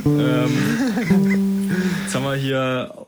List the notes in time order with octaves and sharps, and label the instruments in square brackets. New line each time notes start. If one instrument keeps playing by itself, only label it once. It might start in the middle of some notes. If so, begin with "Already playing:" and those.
[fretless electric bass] D3
G3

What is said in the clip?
ähm, jetzt haben wir hier